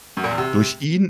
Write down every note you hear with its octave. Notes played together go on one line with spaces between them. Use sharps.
F#2
A#2
E2
C3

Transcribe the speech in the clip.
Durch ihn